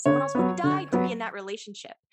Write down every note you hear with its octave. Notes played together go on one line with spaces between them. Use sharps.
D3 C#5
F#3 B3
D3
F#3 B3